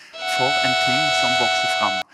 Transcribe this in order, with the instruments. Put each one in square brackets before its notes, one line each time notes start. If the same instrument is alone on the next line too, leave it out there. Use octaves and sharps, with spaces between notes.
[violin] E5 F#5